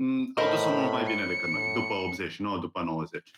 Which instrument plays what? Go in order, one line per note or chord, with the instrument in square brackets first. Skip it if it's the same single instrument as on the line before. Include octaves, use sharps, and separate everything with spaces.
[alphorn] A2 [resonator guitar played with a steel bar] A#4 C5 D#5 [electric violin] B5
[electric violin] C#7
[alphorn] A2